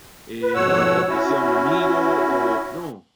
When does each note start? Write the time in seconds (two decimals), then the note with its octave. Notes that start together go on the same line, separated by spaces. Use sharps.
0.42 B4
0.55 F2 G#2 B2 C#5 F#5 E6
1.09 C#4 E4 F#4